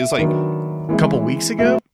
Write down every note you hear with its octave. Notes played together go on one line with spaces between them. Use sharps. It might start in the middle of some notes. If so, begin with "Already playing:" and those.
Already playing: E5
D#3 F#3 B3 D4
E3 G#3 C4 E4
B2 F#3 A3 E5